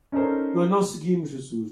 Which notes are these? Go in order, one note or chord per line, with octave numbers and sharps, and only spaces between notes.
C#4 D#4 A4 A#4 C5